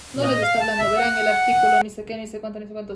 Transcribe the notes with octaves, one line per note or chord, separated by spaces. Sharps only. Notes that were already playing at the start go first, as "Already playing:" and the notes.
D#5
F5
A5
E5
F#5